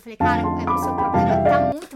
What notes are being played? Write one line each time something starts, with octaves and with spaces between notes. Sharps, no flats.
F2 D3 F3 A3 F5 A5
A5 C6
B5 D6
G5 B5
G5 B5
F2 C3 E3 G3 F5 A5
E5 G5
D5 F5